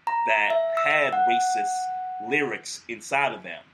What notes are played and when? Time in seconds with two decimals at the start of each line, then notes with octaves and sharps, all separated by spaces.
0.07 A#5
0.50 E5
0.77 E6
1.13 F#5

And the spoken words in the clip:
that had racist lyrics inside of them.